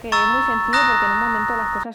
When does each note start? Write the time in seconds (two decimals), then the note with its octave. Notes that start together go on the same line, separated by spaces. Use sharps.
0.12 A#5 C#6 E6 A6
0.73 A#5 D#6 F#6 A#6